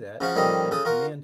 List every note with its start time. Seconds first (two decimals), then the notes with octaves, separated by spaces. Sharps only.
0.21 C#3 F3 C#4 F#4 F5 F#5
0.36 D#3 F3 G3 C#4 A4 D#5
0.71 C#3 A4 D#6
0.85 F4 F#4 A#4 F#5